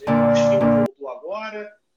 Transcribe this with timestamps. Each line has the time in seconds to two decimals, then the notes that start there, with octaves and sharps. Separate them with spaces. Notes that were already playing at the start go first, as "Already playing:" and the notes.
0.07 A#2 D3
0.60 A#2 D3